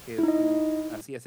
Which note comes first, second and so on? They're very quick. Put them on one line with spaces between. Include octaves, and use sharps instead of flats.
E4 D#4 D#5